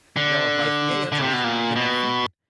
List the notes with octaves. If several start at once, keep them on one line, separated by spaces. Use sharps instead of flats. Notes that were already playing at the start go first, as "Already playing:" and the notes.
D3
D3
C#3
C3
B2
A#2
B2